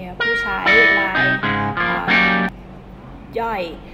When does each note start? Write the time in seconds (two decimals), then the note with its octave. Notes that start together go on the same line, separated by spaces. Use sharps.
0.20 A#4
0.66 E4 D5 D#5 F#5
1.15 C3 D#4
1.43 G#2 C#3 G#3
1.77 F3 A#3
2.07 F#3 G3 A#3 C#4 D#4 G4